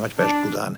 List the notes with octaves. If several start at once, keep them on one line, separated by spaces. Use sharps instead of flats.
D4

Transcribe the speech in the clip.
vagy Pest-Budán